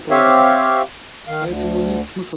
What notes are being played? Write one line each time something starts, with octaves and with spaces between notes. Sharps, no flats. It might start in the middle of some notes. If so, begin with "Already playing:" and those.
C4 G4 C#5 E5 F5
D#3 F5
D2